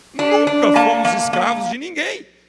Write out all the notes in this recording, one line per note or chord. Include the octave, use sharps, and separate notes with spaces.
D4
D4
A#3 A5
A#3
A#3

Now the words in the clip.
Nunca fomos escravos de ninguém.